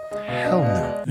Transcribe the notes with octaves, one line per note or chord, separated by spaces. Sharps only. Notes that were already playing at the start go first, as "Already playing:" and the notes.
Already playing: D#5
G#3 D#5
B2 F5
D4 D#5
F5
B2
D#5
G#3
D5